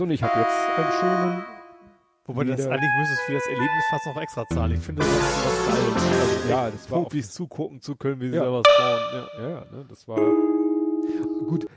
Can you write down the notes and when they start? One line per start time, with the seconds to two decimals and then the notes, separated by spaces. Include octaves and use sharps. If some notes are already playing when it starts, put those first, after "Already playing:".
0.23 E4 F#4 D#5 F5
0.81 F4
2.78 G#5
3.17 B4
3.60 A5
4.51 E2
4.99 A1 C#3 G#3 F4 B4 D6
5.20 A4 C#5 F5 G#5 A5
5.45 A#1 F#3 A4
5.68 G3 A3
5.95 F2 C3 F3 A3 C4 D4
6.10 F#2 G4 D#5 G#6
8.65 D5
10.17 D#4 E4 G#4